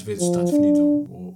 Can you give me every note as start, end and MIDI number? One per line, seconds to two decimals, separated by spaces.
0.19 0.48 53
0.52 1.00 62